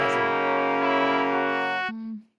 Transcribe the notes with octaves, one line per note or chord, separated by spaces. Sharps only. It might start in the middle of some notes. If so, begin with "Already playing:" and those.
Already playing: C#3 F#3 A#3 C#4 E4
D#4
E4
F#3 F#4